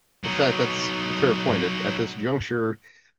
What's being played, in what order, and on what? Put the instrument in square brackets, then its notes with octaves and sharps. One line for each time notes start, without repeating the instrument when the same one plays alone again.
[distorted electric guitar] F#3 D#4